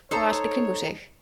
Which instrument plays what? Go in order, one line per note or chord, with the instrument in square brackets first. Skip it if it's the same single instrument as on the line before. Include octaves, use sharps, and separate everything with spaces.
[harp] D#4 A5 [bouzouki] A4 C5 A#5 [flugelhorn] C#5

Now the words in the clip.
á allt í kringum sig